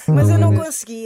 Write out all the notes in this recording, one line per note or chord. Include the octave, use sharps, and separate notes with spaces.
D#3
C#3
G#2